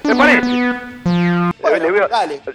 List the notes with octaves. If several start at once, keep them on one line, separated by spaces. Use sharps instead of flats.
D4
B3
B3
F3